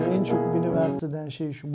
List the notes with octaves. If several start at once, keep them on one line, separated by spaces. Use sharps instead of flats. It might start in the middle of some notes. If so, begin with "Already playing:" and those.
Already playing: B2 A#3 E4 G#4
B2 A#3 E4 G#4
C#3 F#3 C#4 G#4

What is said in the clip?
En çok beni rahatsız eden şey şu.